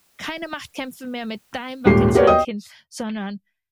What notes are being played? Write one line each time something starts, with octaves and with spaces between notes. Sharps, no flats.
D#1 G#2 G4 C7
F#4 G4 A#4 B4 C#5 D5
D#5 G5 D#6